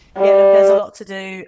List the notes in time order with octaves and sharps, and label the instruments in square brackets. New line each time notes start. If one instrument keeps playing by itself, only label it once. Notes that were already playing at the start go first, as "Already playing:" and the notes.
[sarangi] G3